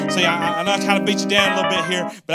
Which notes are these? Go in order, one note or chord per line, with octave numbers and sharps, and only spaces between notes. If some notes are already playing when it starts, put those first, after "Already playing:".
Already playing: D3 G3 C4 D#4
D#5
E5
F5
D5
D#5
G3 C4 D#4
D5
G#3 C#4 E4 D#5
D5
C#5
C5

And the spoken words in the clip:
See, I, I know I kind of beat you down a little bit here, but